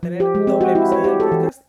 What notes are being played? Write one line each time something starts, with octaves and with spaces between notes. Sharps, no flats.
F3
G4
G#3
C4
F#4
E4
C#5
G4
A4
E3